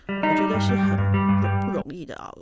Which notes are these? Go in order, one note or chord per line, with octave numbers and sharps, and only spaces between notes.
G3
G3 D#4
G3
G2
G3
G2
G2
G3
G2
G3